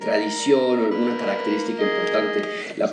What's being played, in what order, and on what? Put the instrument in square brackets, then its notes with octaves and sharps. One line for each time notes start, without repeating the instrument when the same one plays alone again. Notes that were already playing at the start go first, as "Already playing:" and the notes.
[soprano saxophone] A#4
[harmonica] A#3 A#4 [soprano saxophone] B4
[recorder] G#4 [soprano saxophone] D#5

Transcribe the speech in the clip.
tradición, una característica importante. La